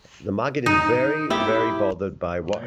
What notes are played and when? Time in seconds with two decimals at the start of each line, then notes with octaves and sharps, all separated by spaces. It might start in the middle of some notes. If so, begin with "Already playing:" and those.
0.66 D#4
1.30 E4 G4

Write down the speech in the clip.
the Maggid is very, very bothered by what mm-hmm.